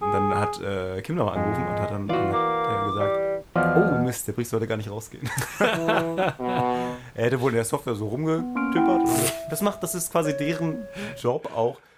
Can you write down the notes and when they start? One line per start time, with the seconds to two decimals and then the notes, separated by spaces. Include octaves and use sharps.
0.02 G#4
1.35 F2 G#3 D#5
2.09 E3 F4 F#4 D5
2.33 A#3 D6
3.00 G3
3.56 E2 B2 F3 F4 D5 F6
5.73 E3
6.40 B2
8.38 B3
8.55 A#3 C#4 C6 C#6 F6 D7
8.75 E4 F#5 G5
9.12 E5
10.25 C#5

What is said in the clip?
dann hat äh, Kim da mal angerufen und hat dann, dann hat er gesagt, oh Mist, der Brief sollte gar nicht rausgehen. er hätte wohl in der Software so rumgetippert. Das macht, das ist quasi deren Job auch,